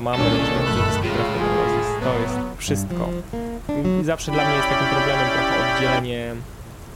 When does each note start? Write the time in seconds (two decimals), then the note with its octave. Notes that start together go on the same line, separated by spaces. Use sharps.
0.15 C2 A#2 D#3 E3 G#3 C#4 D4 A4
0.66 G1 F#2 A#2 A3 B5 F#6
1.03 A2 C#3 G#3 F4
1.40 G#4
2.01 F#3 B3
2.68 G2
2.90 F3
3.33 A#3
3.69 D4
3.85 F#3
4.28 C#4 E4 G4 D5 G5 B5